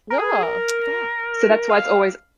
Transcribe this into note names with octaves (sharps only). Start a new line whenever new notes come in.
A#4
G#4
A#4
F5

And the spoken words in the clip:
Yeah. Fuck. So that's why it's always